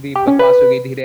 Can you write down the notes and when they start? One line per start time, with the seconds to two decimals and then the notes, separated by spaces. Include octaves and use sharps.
0.16 G4
0.27 C#4
0.39 B4